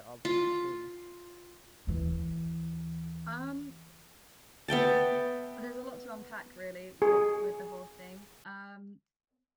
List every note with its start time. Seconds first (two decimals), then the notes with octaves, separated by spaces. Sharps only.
0.25 F4
1.87 D#2 E3
4.68 B3 E5 G5 A5
7.02 G#4